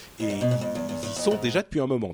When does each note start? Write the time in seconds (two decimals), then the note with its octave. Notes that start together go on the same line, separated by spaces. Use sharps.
0.20 F2
0.30 G#2
0.41 B2
0.51 G#2
0.61 F2
0.75 E2
0.89 E2
1.03 E2
1.16 F2
1.31 G#2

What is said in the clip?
et ils, y sont déjà depuis un moment.